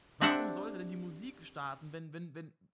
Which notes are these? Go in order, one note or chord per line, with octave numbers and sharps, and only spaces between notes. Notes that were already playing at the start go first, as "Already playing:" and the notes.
C4 D4 G4 D5 E5 F#5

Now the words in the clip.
warum sollte denn die Musik starten, wenn, wenn, wenn,